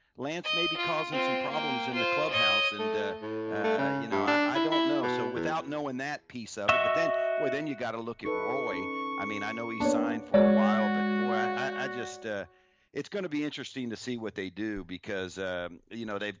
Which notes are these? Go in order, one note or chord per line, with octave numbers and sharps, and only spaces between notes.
D#5
F4
C4 F4
A#3 G5
F4 C5
C#5 D#5
A3
A2
A3
C#3
G2
D4
E4
E4
B2
E2
F#4 D#5 E5 C#6 E6
D#4 A4 B4 C#6
C#4
A#3 B3 D4 C#5
G#3 F#4 C#5 D5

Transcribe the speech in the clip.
Lance may be causing some problems in the clubhouse, and uh, uh, you know I, I, don't know. So without knowing that piece of it, but then boy, then you got to look at Roy. I mean, I know he signed for a while, but boy, I, I just uh, it's going to be interesting to see what they do because um, you know they've